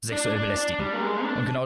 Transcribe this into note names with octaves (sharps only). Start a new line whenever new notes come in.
D4
D4
D4
G3
A#3
G#3
D4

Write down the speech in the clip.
sexuell belästigen. Und genau